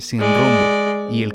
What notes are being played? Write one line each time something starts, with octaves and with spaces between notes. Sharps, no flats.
G#3 D5